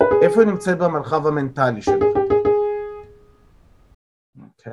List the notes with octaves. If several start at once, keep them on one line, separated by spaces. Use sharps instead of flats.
B4
G#4
G4
G#4
G4
G#4
G#4